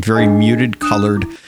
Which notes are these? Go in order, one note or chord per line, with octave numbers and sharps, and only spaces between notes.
D4 G#4 D#5 G#5
D4 D#6 F#6 E7
E4 D6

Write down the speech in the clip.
very muted colored